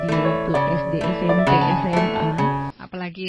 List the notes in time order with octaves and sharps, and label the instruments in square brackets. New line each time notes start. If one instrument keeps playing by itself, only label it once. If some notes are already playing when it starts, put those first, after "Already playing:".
Already playing: [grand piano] D5 E5
[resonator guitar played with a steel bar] E3 A3
[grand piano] C#5
[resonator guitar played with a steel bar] C#3 [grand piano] D5
[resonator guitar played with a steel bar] E3 A3
[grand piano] D5
E5
[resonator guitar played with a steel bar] C#3 [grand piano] F#5
[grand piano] A5
G#5
[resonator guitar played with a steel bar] E3 A3 [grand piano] A5
[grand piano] A5
[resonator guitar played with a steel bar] C#3 [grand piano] G#5